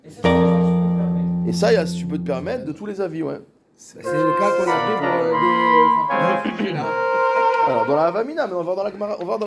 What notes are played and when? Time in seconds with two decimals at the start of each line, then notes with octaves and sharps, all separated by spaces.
0.24 F2 A#4 D5
4.06 F4 C5
4.66 A#4 D5 F5 F#5 A#5 B5
5.00 C#4 D4 A#4 D#5 F5 A#5
5.32 A#3 B5 C6
6.09 G#3 C4 C5 C#5 F5 G#5
6.81 A#4 C5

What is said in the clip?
Et ça, ça, ça, je peux me permettre. Et ça, y a- tu peux te permettre de tous les avis, ouais. Bah, C'est le cas qu'on a pris pour euh, des- faire tout ce sujet-là. Alors, dans la Havamina, mais on va voir dans la Gemara- on va voir dans